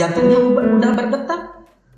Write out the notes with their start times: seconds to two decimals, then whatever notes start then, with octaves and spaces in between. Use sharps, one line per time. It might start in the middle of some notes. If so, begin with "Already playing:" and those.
0.17 B3
0.62 A3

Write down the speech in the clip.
Jantungnya udah, berdetak.